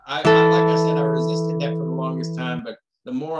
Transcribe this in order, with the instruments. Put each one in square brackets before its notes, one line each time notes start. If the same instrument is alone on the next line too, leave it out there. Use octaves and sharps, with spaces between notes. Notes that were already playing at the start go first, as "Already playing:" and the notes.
[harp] E3 A4